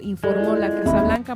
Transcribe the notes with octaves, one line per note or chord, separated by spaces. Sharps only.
G#3 G4 A4 D5
E4 F4
E1 D#2 C4 E5 B5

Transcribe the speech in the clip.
informó la Casa Blanca,